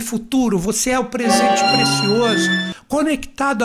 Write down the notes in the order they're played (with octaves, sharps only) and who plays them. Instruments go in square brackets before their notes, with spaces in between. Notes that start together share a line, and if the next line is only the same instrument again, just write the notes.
[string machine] G#3 A#3 F4 [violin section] G4 C#5 D5
[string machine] C#3 B5 [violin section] F6
[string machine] F#3 E4 [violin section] A6